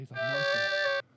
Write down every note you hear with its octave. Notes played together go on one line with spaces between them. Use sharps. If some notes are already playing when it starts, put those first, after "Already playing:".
G4 E5
C#5
D5
D5
C#5